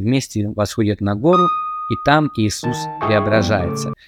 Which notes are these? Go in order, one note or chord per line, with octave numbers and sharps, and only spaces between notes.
D#6
D#3 A5
D#4 E4 G#4 E5 G5 C#6
F3 G3 B3 E4
A2 C#3 A3 D6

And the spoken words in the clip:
вместе восходят на гору, и там Иисус преображается.